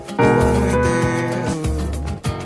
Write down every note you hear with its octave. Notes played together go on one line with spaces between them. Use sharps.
B2 G#3 A#4
B4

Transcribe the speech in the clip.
o ano inteiro.